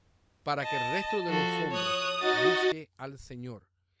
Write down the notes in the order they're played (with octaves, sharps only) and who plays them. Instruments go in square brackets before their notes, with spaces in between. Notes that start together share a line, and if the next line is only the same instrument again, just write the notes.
[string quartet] D#5 A5
F3 F#4 A4
[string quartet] C#5 F#6 [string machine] D#6
[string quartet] D#4 A6 [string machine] F#4 D#5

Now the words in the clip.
para que el resto de los hombres busque al Señor